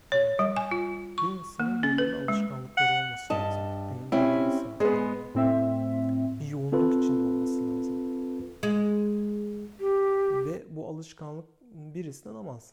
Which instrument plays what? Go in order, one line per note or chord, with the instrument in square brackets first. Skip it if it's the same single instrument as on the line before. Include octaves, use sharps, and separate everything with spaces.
[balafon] C#5
G3
G#5
F4
C#6
A#3
C#4
B4
G#3
[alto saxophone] F#5
[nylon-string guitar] G2 D#5 A5
[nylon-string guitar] C4 C#4 G4 [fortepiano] E4
[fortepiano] G#3 B3 [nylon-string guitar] G#4 C5
[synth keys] A2 C4 E5
[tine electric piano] C4 F4 A4 B4
[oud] G#3
[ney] G4